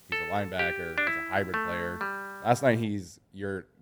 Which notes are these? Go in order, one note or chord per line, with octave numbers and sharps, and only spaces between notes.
A4
G4
D4
E4
A3
G3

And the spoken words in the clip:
He's a linebacker. He's a hybrid player. Last night, he's your